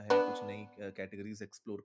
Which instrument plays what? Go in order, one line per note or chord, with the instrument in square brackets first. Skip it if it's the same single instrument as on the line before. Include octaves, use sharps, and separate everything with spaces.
[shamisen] B3 D4